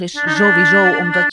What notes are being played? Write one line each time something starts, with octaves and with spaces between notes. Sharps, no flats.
D4
D#4
D4
D4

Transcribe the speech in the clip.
is. Sowieso omdat